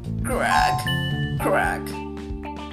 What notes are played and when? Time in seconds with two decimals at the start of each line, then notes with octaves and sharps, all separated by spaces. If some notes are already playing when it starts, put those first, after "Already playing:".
0.22 E1 A#3
0.51 F#5 A5 C6
0.73 A2
0.87 C#3 A6 F#7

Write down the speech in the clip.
Crack, crack.